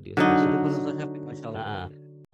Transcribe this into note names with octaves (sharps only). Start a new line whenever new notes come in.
D3 F#3 D#4